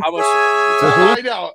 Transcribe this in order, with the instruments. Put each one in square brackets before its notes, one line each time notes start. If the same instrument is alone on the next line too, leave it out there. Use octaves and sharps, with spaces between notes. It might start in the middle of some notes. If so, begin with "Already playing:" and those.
[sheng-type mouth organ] G#4 C#5 E5 G#5